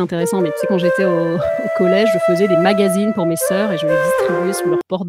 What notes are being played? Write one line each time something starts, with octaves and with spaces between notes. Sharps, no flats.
A#4
D5
C5
C5
D5
E5
C5
D5
C5
G4
F4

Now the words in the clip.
intéressant, mais tu sais quand j'étais au, collège, je faisais des magazines pour mes sœurs et je les distribuais sous leur porte